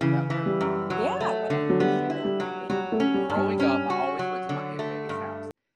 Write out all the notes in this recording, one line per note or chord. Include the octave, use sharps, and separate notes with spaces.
C#3 E3
E3
G3
F#2
F#3
A3
D3
F#3
G3 B3
E4
G3
F#3
F#3 G3
A3
C#4
G3
G2
G3
C#4
F#4
F#3
D3
A3
G2